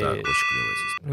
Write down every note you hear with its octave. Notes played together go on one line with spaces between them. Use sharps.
D6 F#6 B6 D#7 E7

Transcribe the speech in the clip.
работа, да, очень клевая здесь. Прям.